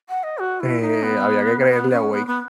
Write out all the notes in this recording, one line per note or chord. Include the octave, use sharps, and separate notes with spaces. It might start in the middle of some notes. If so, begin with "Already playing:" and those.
F#5
D#5
F#4
E4
D#4
B3
B3
C#4
B3
B3